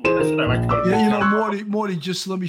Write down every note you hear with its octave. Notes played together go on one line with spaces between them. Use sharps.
E3 G#4 C5 C6 E7
D#3 A#4
A#1
D5 D6 E6
A4 F#5 A5
C6 C#6 E6 F#6 G#6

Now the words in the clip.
I said I'd like to go to You, you know, Morty, Morty, just let me